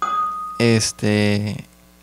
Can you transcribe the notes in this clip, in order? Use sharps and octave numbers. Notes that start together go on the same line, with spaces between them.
D#6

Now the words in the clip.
Este.